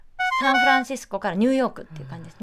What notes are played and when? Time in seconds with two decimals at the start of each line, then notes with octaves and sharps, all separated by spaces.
0.20 F#5
0.31 C6
0.42 C#5
0.54 F#5